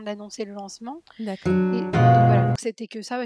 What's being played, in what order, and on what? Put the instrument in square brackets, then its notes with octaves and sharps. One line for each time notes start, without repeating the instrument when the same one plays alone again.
[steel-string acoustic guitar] F#3 D4
[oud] D2 G#3 F4 [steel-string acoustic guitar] G2 F3 F#5 [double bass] B2